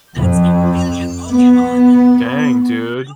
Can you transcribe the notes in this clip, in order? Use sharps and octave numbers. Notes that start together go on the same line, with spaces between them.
F2
B3